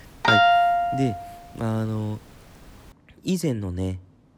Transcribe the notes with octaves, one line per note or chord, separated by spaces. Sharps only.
F5 A#5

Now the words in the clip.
はい。で、あの、以前のね、